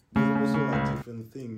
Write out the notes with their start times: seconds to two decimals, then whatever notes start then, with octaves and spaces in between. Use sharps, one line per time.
0.16 C#3 A3
0.35 C#3
0.54 C#3
0.72 C#2